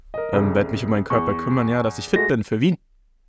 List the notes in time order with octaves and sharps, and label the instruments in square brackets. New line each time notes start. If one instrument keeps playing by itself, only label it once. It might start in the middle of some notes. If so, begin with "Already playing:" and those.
[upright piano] A#4 D#5
C2 F2 C#3
[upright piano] E2 [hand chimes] C#6
[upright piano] G#3 A3 F#4 [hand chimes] A#6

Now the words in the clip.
Ähm, werde mich um meinen Körper kümmern, ja, dass ich fit bin für Wien.